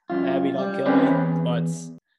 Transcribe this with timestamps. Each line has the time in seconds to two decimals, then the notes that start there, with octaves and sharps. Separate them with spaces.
0.10 F#2 F4
0.59 G3
0.86 C4 C#4 G4 B4
1.08 E2